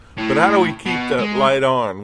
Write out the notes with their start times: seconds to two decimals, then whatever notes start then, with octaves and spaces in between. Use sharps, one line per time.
0.18 A2
0.85 B2
1.19 G#3